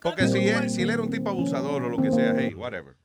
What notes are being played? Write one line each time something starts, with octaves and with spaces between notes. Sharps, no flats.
A#2 G3 A#3 C4
D#3 A#3
C4
C3 F3 A#3 C#4
D#3 A#3 C4
A#3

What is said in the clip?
Porque si él, si él era un tipo abusador o lo que sea, hey, whatever.